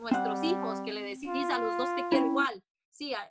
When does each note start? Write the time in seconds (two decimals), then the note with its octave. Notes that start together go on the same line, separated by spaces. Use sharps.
0.11 G3 C4 F#5
1.27 F4
2.12 C4 C#4 E4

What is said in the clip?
nuestros hijos, que le decís a los dos te quiero igual sí,